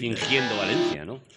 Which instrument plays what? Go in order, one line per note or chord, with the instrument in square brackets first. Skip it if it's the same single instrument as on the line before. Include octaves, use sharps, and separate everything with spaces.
[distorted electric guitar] D#2 G3 [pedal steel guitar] G#4
[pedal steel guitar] B4 G#5
D#4 E4
[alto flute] F4